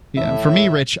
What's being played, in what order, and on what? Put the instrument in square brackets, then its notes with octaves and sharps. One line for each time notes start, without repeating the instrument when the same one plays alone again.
[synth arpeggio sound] E2 D#3 E3 [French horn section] A2 [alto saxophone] E5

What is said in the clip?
you know, for me, Rich,